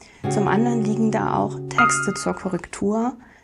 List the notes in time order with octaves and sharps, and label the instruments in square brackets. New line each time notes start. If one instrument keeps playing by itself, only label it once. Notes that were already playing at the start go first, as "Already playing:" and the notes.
[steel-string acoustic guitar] C#3 F#4 G4
[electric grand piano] D#6 F6 C7